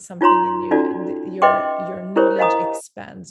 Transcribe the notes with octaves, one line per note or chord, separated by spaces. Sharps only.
D#4 F4 C#5 A#5 C6
C#4 D#4 F4 F#4 A4 D5
B4 D#5 E5 G5 C6 D6
D4 E4 G4 A#4 C5 C#5
D#5 F5 G#5 A#5 D#6